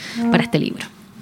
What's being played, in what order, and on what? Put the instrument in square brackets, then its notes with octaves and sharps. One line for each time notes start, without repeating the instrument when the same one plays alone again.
[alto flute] A#3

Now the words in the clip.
para este libro.